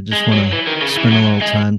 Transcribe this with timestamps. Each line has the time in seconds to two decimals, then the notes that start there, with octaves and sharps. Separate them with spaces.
0.13 G#3
0.33 F#3
0.53 E3
0.67 D#3
0.82 C#3
0.98 E3
1.12 F#3
1.42 G#3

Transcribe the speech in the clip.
just want to spend a little time